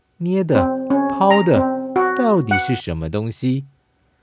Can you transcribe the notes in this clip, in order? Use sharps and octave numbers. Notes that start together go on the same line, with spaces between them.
C4
C#4
A#5
C4
F#4
F#5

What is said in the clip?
捏的、抛的到底是什么东西。